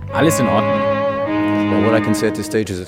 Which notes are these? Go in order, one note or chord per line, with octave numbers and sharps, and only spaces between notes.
G#2 G#3 C#4
G#2 G#3 D#4